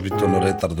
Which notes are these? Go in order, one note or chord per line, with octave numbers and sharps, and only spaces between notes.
G#2 G#4
G4
F#4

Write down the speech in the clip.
biti ono retard,